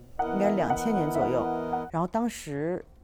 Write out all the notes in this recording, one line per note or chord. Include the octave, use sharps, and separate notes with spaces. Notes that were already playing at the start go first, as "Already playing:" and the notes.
E3 B3 E4 A#4 D#5 F#5
E5
F#5
E5
F#5
F#5